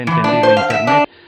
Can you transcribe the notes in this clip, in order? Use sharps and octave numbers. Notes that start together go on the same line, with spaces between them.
E3
D4
C5
F5
E5
D4